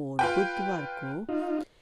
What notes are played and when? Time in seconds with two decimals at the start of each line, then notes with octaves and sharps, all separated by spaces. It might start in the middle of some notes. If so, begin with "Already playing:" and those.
0.19 F4 B4 G5
1.29 D#4 F4